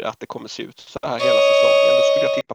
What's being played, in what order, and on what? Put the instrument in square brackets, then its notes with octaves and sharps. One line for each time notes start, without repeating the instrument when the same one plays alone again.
[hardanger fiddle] C#5 D#5